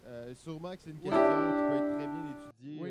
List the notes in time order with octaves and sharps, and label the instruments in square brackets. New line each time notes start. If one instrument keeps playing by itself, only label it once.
[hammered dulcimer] D4 D5 [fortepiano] E4 G4